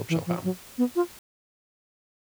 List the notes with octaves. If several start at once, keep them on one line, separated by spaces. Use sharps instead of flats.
E3
F3
F#3
B3
F4